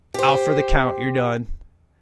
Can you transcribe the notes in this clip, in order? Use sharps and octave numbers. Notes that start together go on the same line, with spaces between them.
G4 C5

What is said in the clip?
Out for the count. You're done.